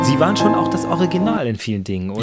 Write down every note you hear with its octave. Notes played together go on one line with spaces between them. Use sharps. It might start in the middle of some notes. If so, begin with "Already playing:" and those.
Already playing: A2 E3 C4 D#4 A5 C6
A2 E3 C4 D#4 G#5
D#3 G#3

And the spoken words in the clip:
Sie waren schon auch das Original in vielen Dingen, oder?